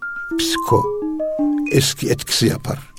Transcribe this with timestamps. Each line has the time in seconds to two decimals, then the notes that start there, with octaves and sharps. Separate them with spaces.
0.02 F6
0.16 F6
0.31 E4
0.56 C6
0.70 B5
0.84 G#4
1.02 D#4
1.20 D#5
1.39 D4
1.66 D#7